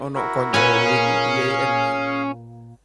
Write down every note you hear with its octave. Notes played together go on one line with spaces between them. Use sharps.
E4 F#4 A#4
A#2 C#4 B4 G#5
G#4 F5